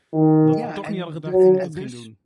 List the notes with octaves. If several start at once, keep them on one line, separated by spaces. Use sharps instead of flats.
D#3
F#3